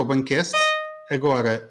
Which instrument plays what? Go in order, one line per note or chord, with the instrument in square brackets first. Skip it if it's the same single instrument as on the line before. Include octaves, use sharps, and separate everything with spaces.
[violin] D#5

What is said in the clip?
o Bancast. Agora